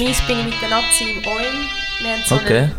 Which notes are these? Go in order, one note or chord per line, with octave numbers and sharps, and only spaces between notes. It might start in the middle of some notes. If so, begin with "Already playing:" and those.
C#3
E4
E5
G4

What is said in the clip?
dem Eis bin ich mit der Nazi im OIM. Wir haben so Okay. einen